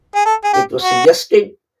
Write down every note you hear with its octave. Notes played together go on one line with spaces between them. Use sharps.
G#4
A4
G#4
G4
F#4